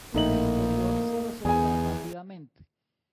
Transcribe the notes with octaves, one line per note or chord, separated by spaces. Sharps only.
A#1 A2 A#3 D#4 F#7
E2 B3 G#4 G#5